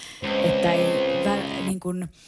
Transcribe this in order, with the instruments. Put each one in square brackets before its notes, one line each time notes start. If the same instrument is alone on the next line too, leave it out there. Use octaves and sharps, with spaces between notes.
[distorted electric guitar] C#2 [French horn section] C4 B4 C5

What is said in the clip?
Että ei väl, niin kuin